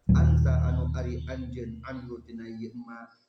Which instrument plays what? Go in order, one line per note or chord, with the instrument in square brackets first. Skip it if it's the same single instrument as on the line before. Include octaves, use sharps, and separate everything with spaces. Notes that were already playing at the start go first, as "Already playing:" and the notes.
[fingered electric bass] D#2 A#2 D#3 F#3